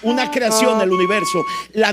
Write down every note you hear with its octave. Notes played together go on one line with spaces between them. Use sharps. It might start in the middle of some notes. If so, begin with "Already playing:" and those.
D4
A3
C#6